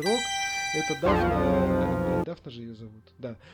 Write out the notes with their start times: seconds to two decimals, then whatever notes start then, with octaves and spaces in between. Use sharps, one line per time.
0.02 G5 B6
1.05 B1 F2 F3